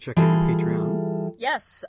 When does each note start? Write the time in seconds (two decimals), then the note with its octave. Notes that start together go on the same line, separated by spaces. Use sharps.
0.16 E3 G3 F4 G#4 A4